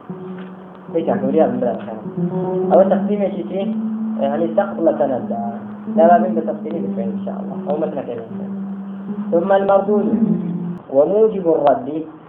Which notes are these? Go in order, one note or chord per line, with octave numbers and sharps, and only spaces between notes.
F#3
F#3
G3
G#3
F#3
F3
F#3
F#3
G3
G#3
A3
G#3
A3
G#3
G3
F#3
G3
G#3
A3
G#3
G3
F3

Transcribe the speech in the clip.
ليش أحكي رياض من خير أو تقسيم شيء يعني سقط لسند لا بين بتفصيلي بالفعل إن شاء الله. أو مثل كلمة ثم المردود. وموجب الرد.